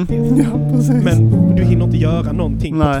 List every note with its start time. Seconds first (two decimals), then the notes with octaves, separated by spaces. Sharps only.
0.09 D3 A#3
0.54 D3
1.11 A2
1.32 G#2 F3 G3 C#4
1.59 A#1 A#2
2.11 A1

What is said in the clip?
vettigt. Ja, precis. Men du hinner inte göra någonting Nej.